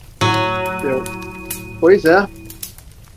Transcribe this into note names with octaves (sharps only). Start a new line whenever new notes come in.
A2 F#3 D#7